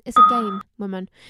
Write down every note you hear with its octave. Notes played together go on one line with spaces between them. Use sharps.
D#6